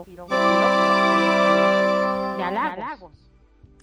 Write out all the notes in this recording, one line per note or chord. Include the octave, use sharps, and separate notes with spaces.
G3 C4 E4 D5 D6